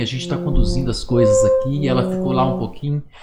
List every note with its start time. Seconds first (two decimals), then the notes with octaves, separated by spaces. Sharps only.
0.12 F3
1.11 C5
1.69 F#3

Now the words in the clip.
A gente tá conduzindo as coisas aqui. E ela ficou lá um pouquinho.